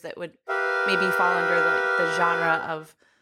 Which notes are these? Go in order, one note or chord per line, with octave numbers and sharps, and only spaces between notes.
G4 A#4 B4 E5 F5